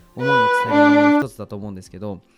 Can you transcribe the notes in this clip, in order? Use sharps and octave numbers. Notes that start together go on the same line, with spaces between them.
B4
D4